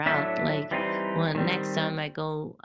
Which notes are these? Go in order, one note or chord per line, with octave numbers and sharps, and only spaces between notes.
A2 F#3 A3 D4 E5
E3 G3 C4 D#4
D#3 G3 C4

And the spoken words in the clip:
out like when next time I go